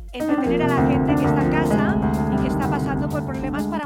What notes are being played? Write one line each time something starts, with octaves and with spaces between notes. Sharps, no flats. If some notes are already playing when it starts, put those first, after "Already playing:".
D#4
D4
C4
F3 A#3
C3
D2 C4
D2
D2 D4
D2 A#3
F3 C4
D2 A#3
C3 G#3
D2
D2
D2
C3 G3
D#3
D2
C3
D2
D2
D2
D3
G#3